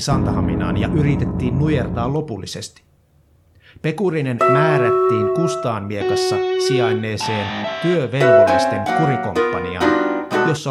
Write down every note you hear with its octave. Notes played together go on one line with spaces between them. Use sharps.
F#1 B1 F2 G#2
F#4 E5
F#4
G#2 A5
C#4 E5
F#4 A4 B4 E5
C4 C#4 C5 C#5 G#5
F#3 A#3 F5 F#5
B3 F4 A#4
G3 B3 D4 D#4 F4 F#4
B2 G3 G#3 F#4 A4